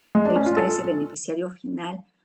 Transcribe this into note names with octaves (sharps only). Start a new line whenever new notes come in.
G#3
D4
C#4
F4
A4